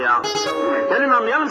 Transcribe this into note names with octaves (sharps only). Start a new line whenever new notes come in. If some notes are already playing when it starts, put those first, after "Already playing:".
G#4
G#4
C#5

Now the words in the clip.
ya. Gelin anlayalım